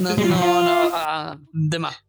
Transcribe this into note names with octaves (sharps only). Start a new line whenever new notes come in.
G#3
F4
E3
F3
F4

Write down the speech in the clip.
No, no, no, ah, de más.